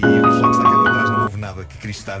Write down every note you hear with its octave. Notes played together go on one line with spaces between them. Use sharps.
A#2 G#3 C#4 F#6
D#6
C#6
C#6
F#6